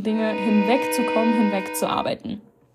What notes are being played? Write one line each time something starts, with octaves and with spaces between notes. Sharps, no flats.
D#4 B4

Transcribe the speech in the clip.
Dinge hinwegzukommen, hinwegzuarbeiten.